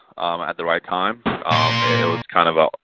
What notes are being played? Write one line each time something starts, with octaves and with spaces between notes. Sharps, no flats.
A#2 C6